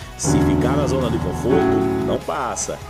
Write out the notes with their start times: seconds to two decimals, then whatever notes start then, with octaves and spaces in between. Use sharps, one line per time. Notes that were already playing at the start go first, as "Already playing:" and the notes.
0.23 E1 D2 D3 F#3 C#4
1.50 A2 F#3 C#4